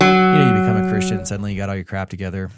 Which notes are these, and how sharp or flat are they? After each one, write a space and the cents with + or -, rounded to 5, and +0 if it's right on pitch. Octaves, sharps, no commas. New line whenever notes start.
F#3 +10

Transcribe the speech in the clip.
you know, you become a Christian, suddenly you got all your crap together.